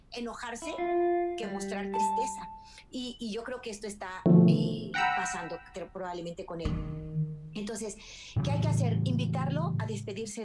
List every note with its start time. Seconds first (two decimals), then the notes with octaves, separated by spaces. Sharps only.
0.62 E4
0.78 F4
1.43 G3
1.94 A5
4.26 B2 D3 D#3 F3 A3
4.94 F#5 G5 A#5 B5 E6
6.65 D#3
8.36 A2 C#3 E3 F#3